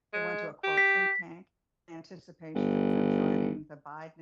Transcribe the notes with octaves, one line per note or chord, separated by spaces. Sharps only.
G#3
G4
B6
G1